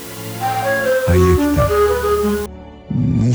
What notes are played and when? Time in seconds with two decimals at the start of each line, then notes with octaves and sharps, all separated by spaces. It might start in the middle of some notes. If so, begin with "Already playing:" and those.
0.41 G5
0.64 C#5
0.84 C5
0.98 C5
1.12 F#4
1.37 D4
1.56 D5
1.69 G#4
1.88 B4
2.02 G#4
2.22 G#3